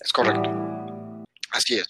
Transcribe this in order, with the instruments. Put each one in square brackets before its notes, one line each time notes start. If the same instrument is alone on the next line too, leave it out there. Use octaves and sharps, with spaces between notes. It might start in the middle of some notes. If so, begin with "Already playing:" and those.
[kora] A2 E3 G3 B3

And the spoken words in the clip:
Es correcto. Así es.